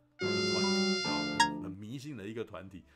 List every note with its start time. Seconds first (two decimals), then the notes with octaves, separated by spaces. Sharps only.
0.22 G#2 F3 F#3 G#3 F5
0.60 G3 B5
1.05 D2 F3 D4 A5
1.40 A#5 G#6